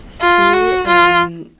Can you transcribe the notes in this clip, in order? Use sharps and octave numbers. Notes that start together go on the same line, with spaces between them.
F4
F#4
F4